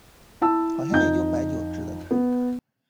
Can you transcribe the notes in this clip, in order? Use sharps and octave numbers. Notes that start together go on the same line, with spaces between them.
E4 A5 E6
F2 D#4 G6
B3